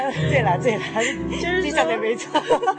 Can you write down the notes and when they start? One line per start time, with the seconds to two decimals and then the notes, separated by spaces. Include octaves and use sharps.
0.16 F2 C3 D#3
1.15 C2 C3 F3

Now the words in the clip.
对啦，对啦，就是你讲的没错，